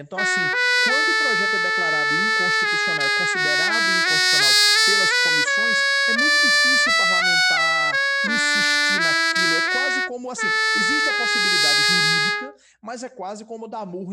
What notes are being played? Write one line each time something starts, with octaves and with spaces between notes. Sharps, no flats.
F#4
B4
A4
G#4
G#4
F#4
E4
F#4
G#4
A4
B4
C#5
D5
E5
F#5
E5
C#5
D4
E4
E4
F#4
A4
G#4